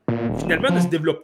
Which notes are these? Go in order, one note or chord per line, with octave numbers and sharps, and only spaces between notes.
A#2
D#1
F3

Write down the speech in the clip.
finalement ne se développe